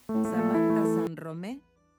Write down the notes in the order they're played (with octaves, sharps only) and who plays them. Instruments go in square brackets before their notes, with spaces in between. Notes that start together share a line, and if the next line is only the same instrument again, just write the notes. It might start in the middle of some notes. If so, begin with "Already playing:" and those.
[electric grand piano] A3
[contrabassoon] A2
[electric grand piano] A3
[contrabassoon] A2
[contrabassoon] A#2 [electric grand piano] A4
[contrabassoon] E3 [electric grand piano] E4
[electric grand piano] A3
A4